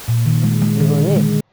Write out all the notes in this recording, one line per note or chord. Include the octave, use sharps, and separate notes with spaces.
A#2
D#3
G#3
G#3
D#3
D3
G#3